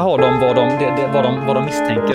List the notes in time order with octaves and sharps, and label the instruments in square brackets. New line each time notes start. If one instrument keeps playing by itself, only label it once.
[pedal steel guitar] G#4 [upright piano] A4
[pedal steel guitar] D4
F4
A3
G#4
D4
[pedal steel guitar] G#3 [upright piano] A#4